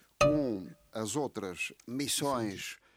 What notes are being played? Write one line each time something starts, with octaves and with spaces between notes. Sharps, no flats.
D5 D#6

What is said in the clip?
com as outras missões,